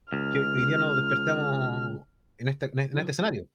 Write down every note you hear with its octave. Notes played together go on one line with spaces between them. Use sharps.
C#2 F6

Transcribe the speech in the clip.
que hoy día nos despertamos en este, en este escenario.